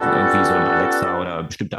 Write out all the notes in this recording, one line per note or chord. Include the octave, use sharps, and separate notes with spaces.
G3 B3 C#4 F4 F#4 A4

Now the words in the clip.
irgendwie so ein Alexa oder bestimmte